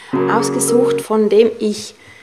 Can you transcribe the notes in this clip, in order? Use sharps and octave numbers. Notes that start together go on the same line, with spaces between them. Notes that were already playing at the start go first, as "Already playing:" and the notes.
C#3 F#3 A#3 F#4
G#4
A#4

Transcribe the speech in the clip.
ausgesucht, von dem ich